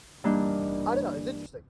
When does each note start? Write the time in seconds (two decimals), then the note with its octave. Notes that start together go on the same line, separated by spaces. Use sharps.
0.24 G2 E3 A#3 D4 D#4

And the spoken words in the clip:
I don't know. It's interesting.